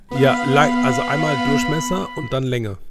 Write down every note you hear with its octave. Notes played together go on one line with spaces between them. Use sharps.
B3 F5 B5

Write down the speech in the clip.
Ja, also einmal Durchmesser und dann Länge.